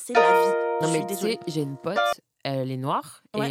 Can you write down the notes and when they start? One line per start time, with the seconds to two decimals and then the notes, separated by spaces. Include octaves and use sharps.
0.15 F4 A#4 D#5
1.96 F4 D5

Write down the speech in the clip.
C'est la vie. Non, Je mais suis tu j'ai une pote, elle est noire Ouais.